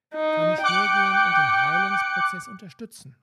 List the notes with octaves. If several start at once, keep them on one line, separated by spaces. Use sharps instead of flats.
D#4
G5 D6 F#6 C#7